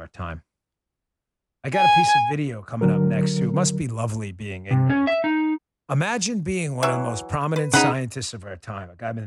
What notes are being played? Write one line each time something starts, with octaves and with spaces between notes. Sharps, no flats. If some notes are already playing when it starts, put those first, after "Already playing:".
G#5
D3 F#3 A#4
C3
C#4
E5
D#4
E3 F#3 E5
B4
C#3 D#4 F#5 B5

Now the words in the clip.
our time. I got a piece of video coming up next, too. It must be lovely being ignorant. Imagine being one of the most prominent scientists of our time, a guy by the